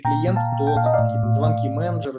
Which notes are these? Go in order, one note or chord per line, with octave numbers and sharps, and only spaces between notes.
A#2 G5 A#5
A#2
F5 A5
A#2
G5
A#2 F5
D#5
A2 D5 F5
A2
A2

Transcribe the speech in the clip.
клиент, то там какие-то звонки менеджера,